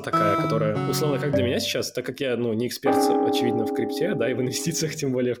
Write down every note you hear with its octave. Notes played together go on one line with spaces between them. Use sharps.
E3 E4 E6
D#3
C#3 F#3
G2 D5
C4 C#4 D#4 G#4 D5 G5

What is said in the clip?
такая, которая, условно, как для меня сейчас, так как я, ну, не эксперт, очевидно, в крипте, да, и в инвестициях, тем более в